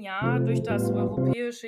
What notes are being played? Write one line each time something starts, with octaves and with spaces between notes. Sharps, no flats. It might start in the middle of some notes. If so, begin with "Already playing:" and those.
C3 F3 A3
A2 G3 B3 F4
C3 G3 C4 F4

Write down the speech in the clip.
Jahr durch das europäische